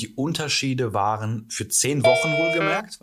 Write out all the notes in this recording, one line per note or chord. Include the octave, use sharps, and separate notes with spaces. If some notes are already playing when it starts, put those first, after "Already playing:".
A#4 E5
G3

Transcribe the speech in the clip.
die Unterschiede waren für 10 Wochen wohlgemerkt,